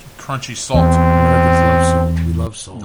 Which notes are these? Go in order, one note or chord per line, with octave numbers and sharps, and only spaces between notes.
E2 C4